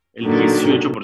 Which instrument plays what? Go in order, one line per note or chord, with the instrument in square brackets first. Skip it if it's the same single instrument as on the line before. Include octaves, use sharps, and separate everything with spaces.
[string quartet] A#2 D3 D#3 F#3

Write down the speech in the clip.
el 18%.